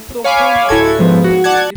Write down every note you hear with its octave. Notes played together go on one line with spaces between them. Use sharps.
C#5 F5 G#5 B5 D6
E4 F#4 A4 G#6
G#2 F3 B3
F#4
D5 F#5 A5 F#6 G#6